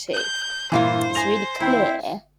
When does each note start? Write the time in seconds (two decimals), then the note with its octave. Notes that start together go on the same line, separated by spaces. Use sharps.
0.13 G6
0.72 G2 A#2 E3 E4 C5 F5
1.15 G#5 A#6 F7
1.60 D#2 C4 E4